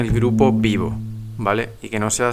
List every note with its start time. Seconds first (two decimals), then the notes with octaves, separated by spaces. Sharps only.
0.09 A2 A3